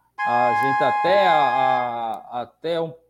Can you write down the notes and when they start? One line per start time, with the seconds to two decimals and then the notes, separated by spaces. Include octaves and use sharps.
0.19 G#5 C6